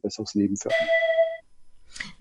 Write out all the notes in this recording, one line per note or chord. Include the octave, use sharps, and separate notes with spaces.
E5